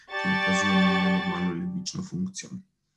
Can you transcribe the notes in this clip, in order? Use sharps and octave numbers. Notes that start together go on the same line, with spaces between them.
G4 D5 A5 C#6 A6